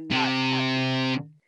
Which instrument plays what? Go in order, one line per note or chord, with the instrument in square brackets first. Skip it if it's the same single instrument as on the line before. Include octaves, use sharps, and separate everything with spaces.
[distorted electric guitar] C3